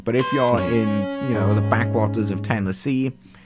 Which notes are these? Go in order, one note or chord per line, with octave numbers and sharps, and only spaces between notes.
B4 C6
C#4 C#5
G#2 C#5 G#6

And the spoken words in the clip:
But if you're Mm-hmm. in, you know, the backwaters of Tennessee,